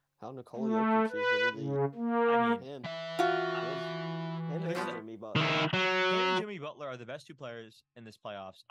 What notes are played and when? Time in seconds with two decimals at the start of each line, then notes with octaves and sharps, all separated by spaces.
0.56 A3
1.11 B4
1.54 C#3
1.95 A#3
2.84 E3 E5
3.19 F4 F#4
4.75 B2 F3 B3
5.36 D#3 E4
5.73 F#3